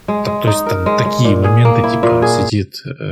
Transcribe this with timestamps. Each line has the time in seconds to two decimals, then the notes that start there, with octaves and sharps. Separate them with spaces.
0.08 G#3
0.27 G#3
0.47 D#4
0.66 A#4
0.86 G#3
1.06 G#3
1.25 A#2
1.44 G#4
1.65 A#3
1.84 E4
2.03 A#2
2.22 G#4